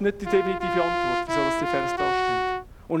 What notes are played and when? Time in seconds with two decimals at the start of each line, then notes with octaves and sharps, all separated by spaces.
0.26 F4
0.60 F4
1.29 E4
1.63 F4
1.98 F#4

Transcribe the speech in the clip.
nicht die definitive Antwort, wieso das die Verse da stehen. Und